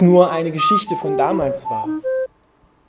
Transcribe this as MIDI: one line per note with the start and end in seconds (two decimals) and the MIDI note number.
0.04 0.16 63
0.18 0.36 85
0.42 0.53 70
0.57 0.76 87
0.87 1.00 81
1.02 1.27 67
1.28 1.36 64
1.40 1.55 73
1.64 1.82 81
1.84 1.97 63
2.03 2.22 72